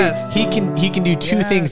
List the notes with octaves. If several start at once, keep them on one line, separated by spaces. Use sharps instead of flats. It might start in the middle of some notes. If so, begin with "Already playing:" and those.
Already playing: B2 G3 D#5 E5
D3 F#3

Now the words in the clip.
Yes. He can he can do two things, Yes.